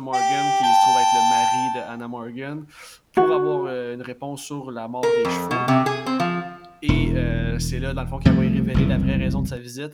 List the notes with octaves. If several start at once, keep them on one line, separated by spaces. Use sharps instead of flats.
G4
G5 A5
F#4
A#4
F2
B2
C3
G#4
C4
F3
E1 E3
C2 C3 F3 A3
F#1 C2 E3